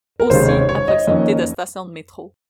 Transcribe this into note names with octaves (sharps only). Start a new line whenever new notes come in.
A#4
F1 D#2 C#3 G#3 C5
C#5
C#5
D#5
F2 D#3 A#3 C#4 D#5